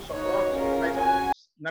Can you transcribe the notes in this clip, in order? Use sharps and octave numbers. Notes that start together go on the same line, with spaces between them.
A#3 D#4 F#4 C#5
C#4 F4 G#4 A#4
C#4 F#4 G#5